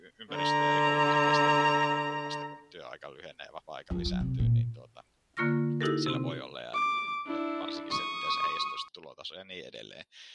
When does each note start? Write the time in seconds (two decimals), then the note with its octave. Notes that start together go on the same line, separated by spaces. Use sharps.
0.34 D3 A#5
3.91 F2
4.05 F#3
4.20 C3
4.40 A#2
5.37 D3 A#3 F4 C#6 F6 A#6
5.81 D#4 E4 F#4 G4 A4 A#4
6.06 C3 C4
6.74 D6
7.26 D4 E4
7.91 C#6 D#6